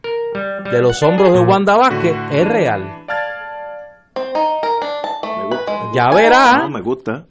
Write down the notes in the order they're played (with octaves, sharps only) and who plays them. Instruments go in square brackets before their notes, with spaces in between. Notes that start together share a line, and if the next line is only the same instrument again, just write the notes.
[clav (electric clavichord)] A#4
G3
G3
F#5
D4
G#4
A#2
[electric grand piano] A2 D3 F#4 F#5 B6 D#7
E3 D4 D#7
D5 F5 A5 F6 G#6 A6
[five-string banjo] C4
D#4
A#4
D4
A5
A3
B4
G#3
G#5
D#4
B3